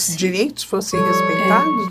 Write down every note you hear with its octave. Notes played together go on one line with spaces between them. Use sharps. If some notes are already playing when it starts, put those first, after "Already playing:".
F3 G3 A4 C#5 C#6